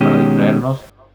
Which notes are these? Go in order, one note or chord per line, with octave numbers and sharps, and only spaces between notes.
B2 D#3 G#3 C#4 G4